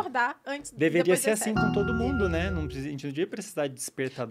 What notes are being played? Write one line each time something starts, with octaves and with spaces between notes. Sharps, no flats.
B1 E2 F#4 F6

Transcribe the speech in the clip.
acordar antes Deveria ser assim sete. com todo mundo, né? Deveria. Não precisa, a gente não devia precisar de despertador.